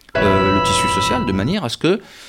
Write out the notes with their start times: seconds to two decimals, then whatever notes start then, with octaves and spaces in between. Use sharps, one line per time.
0.15 E1 A1 F2 B4 C#5 E5 B5 E6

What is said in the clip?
euh, le tissu social de manière à ce que